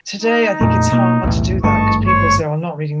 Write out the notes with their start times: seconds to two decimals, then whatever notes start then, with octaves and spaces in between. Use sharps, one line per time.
0.21 D#4
0.61 F2 A#2 A3
0.92 B2 A#3
1.24 B1 E2 A2
1.63 G#1 G2 A3 D#5 A5 C#6
2.05 C5 C#5 C#6